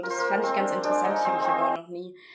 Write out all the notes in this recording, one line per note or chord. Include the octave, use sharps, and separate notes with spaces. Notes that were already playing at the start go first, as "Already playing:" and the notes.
F4 A#4
C5
A#3 A#4
G#3
C4 C5
D4
G#3 D4 D5
D#4 D#5
G#3
C4 C5
G#3
C4 C5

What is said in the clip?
Das fand ich ganz interessant. Ich habe mich aber auch noch nie